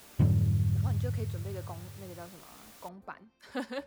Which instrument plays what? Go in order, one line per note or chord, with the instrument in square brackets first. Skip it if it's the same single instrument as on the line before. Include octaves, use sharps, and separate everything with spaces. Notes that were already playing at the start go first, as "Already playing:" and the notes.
[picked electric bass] F2 G#2 D3 F#3